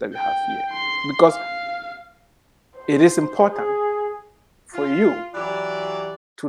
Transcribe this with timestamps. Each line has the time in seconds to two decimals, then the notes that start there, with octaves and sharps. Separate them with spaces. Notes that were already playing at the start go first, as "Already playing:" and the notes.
0.13 G5
0.70 C6
1.26 F5
2.78 C5
3.53 G#4
4.74 F4
5.35 E3 F#3 G4 D5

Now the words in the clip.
that you have fear because it is important for you to